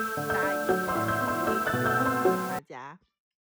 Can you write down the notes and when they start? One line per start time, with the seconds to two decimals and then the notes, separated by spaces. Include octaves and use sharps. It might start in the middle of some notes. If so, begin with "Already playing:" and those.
Already playing: A3 E6 G6
0.17 D3
0.30 E6 G6
0.43 D4
0.69 F#3 E6 G6
0.88 C6 E6
0.95 A2
1.08 E6 G6
1.21 B3
1.28 C6 E6
1.47 A3 E6 G6
1.66 F#6 A6
1.73 B2
1.86 E6 G6
2.00 C4
2.05 C6 E6
2.25 F#3